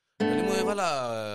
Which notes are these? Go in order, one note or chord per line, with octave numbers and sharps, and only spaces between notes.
G2 A3 B3